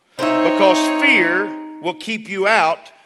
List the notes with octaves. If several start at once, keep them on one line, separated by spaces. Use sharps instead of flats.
C4 D#4 C5 C#5 E5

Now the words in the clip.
because fear will keep you out